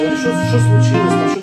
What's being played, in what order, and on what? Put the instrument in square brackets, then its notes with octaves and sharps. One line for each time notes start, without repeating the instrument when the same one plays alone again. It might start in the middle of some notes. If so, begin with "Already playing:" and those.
Already playing: [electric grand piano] D#4
[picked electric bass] C4
F3
A#2
A#2
C4
[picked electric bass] F3 [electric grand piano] F4
[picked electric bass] D4 [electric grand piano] G4